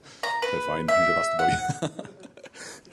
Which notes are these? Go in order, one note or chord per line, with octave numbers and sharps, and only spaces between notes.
A#5
B4
E5
F#5